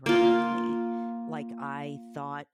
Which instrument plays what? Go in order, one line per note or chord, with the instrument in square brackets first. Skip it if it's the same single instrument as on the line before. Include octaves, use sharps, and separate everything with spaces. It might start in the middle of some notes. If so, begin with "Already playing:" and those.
[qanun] A#3 F4